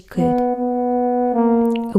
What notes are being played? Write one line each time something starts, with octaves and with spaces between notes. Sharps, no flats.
B3
B3
A#3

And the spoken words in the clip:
could. A